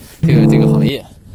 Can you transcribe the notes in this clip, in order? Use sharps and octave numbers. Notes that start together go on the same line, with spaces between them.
E3
D3
A3